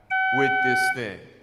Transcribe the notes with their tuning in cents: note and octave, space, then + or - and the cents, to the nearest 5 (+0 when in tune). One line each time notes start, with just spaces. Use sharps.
F#5 +40